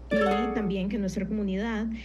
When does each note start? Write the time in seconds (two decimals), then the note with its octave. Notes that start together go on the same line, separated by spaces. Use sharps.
0.11 D5
0.16 C#5
0.21 A4
0.26 F#5
0.31 G#4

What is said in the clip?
y también que nuestra comunidad